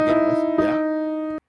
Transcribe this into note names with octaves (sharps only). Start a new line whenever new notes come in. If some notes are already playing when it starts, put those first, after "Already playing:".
Already playing: D#4
E4
D#4